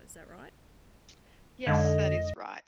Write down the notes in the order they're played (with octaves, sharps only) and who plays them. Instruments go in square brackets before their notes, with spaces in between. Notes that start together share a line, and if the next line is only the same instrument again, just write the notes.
[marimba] F2 G#3 [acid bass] D3 [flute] D#5